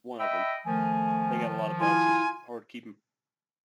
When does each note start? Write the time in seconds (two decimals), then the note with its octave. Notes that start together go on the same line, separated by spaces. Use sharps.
0.20 D#5 E5 G5 B5
0.66 D#3 F3 A3 G#5
1.80 E4 F4 G#5